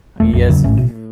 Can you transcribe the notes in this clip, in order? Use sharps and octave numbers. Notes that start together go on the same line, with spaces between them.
E1 A3
B1 F#2
F#1 E2 C#3 F#3
A1 G#2 A3 C#4
B2